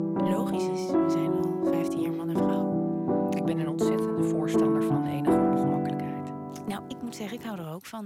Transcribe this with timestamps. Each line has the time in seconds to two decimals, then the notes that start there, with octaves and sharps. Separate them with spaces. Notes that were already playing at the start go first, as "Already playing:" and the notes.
Already playing: E3 G3
0.16 G3 C#4
0.52 F#3
0.89 C#4 E4
1.26 F#3
1.62 C#4 E4
1.98 E3
2.35 G3 B3 D4
2.72 E3
3.08 G3 B3 D4
3.45 E3
3.81 A3 E4
4.17 E3
4.54 A3 E4
4.90 D3
5.27 G3 B3 E4
5.63 D3